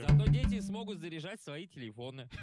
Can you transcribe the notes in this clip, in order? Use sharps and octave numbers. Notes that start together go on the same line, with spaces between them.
D3
D3
G3